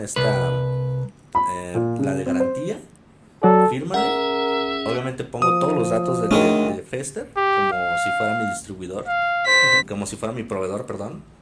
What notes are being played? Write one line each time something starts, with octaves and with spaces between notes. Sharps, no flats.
C2 B4
B5
A#2
C#3
C4
C5
F#3 F#4 A4 D5
C#4 G#4 A#4 E5 F#5
F3 D#6
D#3 G#3 A3 C#4 D4
G4
F5
F5
C5 B6